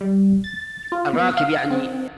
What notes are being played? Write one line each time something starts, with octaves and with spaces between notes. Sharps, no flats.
G3
A6
F4
B3
F5
C4